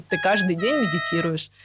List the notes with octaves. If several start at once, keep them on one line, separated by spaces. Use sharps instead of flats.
G#5
D#5 E5